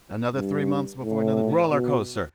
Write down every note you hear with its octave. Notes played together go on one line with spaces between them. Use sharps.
G2
A2
B2